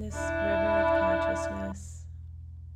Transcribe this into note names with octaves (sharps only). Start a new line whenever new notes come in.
D4 E4